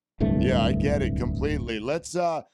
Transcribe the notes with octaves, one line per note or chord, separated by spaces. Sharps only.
D1 C2 G2 A3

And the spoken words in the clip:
Yeah, I get it completely. Let's uh